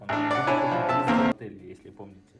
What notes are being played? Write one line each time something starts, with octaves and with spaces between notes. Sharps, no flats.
A1 D4
D5 F#5
D4 E4 C#5 G#5
F3
E5 A5 E6
E2 A#3 C4